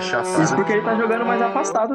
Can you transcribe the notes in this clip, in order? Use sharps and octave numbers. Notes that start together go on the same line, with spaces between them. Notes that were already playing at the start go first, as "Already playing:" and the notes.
Already playing: F#3
E3
F#3
G3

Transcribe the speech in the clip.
chapada, isso porque ele tá jogando mais afastado